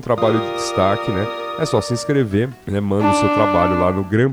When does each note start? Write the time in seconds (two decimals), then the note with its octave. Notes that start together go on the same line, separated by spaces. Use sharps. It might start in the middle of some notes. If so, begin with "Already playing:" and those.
0.18 F4 G4 A#4 D5 D#6
3.01 D4